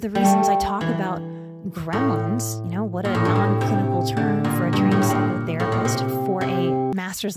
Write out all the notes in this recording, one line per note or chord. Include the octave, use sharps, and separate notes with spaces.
G3
A3
E3
A2
A#2
A2
G2
A2
C3
D3
A#2
G2
A2
A2
A#2
A2
A#2
C3
C3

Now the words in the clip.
the reasons I talk about gremlins, you know, what a non clinical term for a trained psychotherapist, for a master's